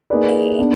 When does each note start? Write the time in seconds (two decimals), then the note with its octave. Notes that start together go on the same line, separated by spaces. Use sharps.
0.10 A#3 D#4 G#4 B4 D5
0.59 B3 D4